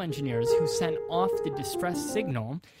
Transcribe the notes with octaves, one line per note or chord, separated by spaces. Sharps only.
G#4
A#4
A#4
G#4
A#4
G#4
A#4
G#4
G4
F4
D4
C4